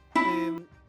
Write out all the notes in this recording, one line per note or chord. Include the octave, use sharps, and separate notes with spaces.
E4